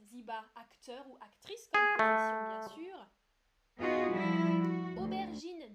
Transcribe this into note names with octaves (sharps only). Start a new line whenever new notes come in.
G#4
A3
B3 D#4 F4 F#4 G#4
F3 G3 E4
F#4
D2